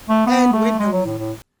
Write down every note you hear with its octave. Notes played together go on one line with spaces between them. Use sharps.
A3
B3
A3
G#3
F#3
A2
A2